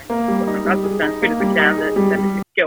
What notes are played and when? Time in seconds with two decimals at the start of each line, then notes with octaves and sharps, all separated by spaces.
0.10 A#3
0.28 G3
0.47 D#4
0.65 G3
0.84 G#4
1.03 D#4
1.22 A#3
1.40 G3
1.59 D#4
1.77 G#4
1.96 G3
2.15 G3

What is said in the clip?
inom hundsport, framförallt som svenskspelare som krävde väldigt mycket